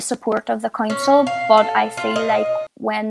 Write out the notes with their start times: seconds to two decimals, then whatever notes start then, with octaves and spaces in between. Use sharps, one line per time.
0.90 C#4
1.27 F5
1.57 A4
1.97 F4
2.16 D#5